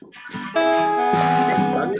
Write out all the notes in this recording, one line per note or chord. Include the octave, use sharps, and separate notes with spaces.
E4 G#4
B3